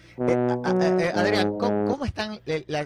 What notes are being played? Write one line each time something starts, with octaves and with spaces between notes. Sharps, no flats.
B2
F#3
G#2
G#2